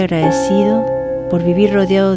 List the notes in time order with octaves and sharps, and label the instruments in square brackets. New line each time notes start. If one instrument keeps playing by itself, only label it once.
[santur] C#4 F#5 A5 [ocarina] C5